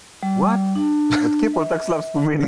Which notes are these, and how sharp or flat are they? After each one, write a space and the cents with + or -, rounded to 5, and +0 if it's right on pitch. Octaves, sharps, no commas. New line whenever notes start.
G3 -30
D4 +25
E5 -35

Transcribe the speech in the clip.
What? Odkje pol tak slab spomin?